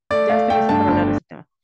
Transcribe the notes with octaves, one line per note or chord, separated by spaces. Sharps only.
A3 D5
A3 F5
A3 G5
G2 A5
G1